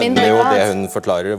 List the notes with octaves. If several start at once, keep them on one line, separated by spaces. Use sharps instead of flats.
A4 E5 F#5 D6